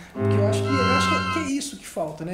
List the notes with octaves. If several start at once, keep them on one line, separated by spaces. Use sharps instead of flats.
G#2 C3
F#2 C6 E6 F6 G6